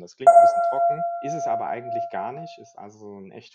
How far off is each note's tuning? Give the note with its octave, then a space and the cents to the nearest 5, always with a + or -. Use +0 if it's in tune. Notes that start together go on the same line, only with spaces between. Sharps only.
F5 -30